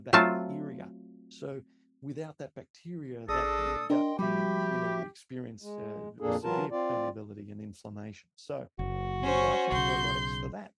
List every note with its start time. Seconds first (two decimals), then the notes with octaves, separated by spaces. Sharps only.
0.13 F#3 A3 C4 F4 A5
3.29 A1 D4 G#4 A4 D#6 A#6
3.90 D4 A#4 D5 D#5 G5 C6
4.19 F3 G3 F#4 G4 E5 B5
5.62 G#3
6.20 F2 A#2 A#3 D4 G#4 A4
6.44 E3 F#3 F4 A#4 A5
6.71 C4 F4 D5
8.79 F#1 F#4
9.23 C#4 C5
9.72 B1 C#3 C6 G6